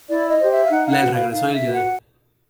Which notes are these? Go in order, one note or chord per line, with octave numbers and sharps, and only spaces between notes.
E4 D5
D#5
G4 C5
E5
F5
D#4 F#5
F5
F#5
F#4 B4
F5
D#4 F5
E5
F#4 B4
F#5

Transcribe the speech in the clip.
La del regreso del Jedi.